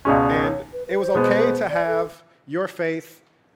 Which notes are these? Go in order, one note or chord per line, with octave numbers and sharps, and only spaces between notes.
C#2 B2 G#3 C#4 D5
D5
C#5
B4
B4
C5
B2 G#3 B3
D5
A4